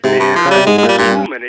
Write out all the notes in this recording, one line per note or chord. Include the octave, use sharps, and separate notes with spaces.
G#2 C3
G2
F3
C#3
G3
C3
G#2 G#3
G#3
A#2
G3
G2 A#2